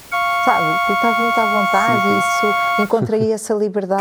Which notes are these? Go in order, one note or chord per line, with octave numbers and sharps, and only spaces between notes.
F5 C#6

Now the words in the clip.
Sabes? E estava muito à vontade Sim, sim. e isso encontrei essa liberdade.